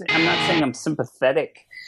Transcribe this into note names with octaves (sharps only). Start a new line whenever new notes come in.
D#2 G#4